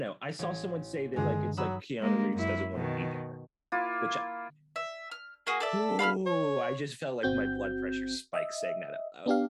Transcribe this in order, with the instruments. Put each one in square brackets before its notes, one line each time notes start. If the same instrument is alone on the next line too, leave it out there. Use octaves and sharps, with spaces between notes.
[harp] A1 G#6
[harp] G2 D3 D#3 [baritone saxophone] G#3
[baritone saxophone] F#3 [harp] B5 D#6 E6
[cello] G#3 A#3
F#2 E4
B2 D#3
[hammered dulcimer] A#3 E4 F4
[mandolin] E5
F6
A#3 F#4 G#4
A4 D5 E5
F5 B5 E6 F6
[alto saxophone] C#5
[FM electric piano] G1 C4 F#4 G6
D#5 E5
B3 D4 G4 F5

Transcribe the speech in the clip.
know. I saw someone say that like it's like Keanu Reeves doesn't want to be there, which I, Ooh, I just felt like my blood pressure spiked saying that out loud.